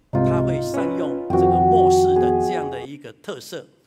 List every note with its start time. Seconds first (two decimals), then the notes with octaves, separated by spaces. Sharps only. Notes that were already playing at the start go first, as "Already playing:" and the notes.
0.13 C2 G#2 C3 D#4 F4
0.74 C#4 B4
1.30 F2 D#3 F3 F#4 G5
2.16 B3 G#4